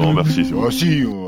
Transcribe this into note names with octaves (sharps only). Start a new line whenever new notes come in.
D#3
C4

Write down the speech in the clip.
Non, merci. c'est bon. Oh, si. oh.